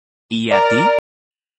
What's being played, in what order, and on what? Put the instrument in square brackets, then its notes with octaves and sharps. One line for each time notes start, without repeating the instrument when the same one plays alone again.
[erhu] A#4 [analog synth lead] D5